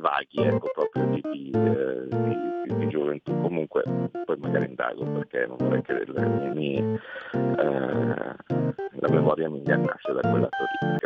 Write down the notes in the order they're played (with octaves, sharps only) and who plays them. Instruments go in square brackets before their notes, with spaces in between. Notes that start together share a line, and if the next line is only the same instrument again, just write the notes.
[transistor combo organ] A2 G3 A#3 D5
C5
C5
A4
C3 G3 A#3 G4
D#4
A2 A3 F4
A#2 A3 F4
A2 G3 A#3
D3 F3 A#3
C3 F3 A#3
F4
C3 F3 A3
D3 A3
C3 G3 A#3 D#4
F4
A2 G3 A#3 F4
A2 A3
C3 G3 A#3 F4
A#2 G3 A#3
C3 D#3 A#3 F4
G4
C3 D#3 A3 G4
D3 F3 A#3
C5
D#5
A2 F3 A#3 F5
G5
D3 F3 A3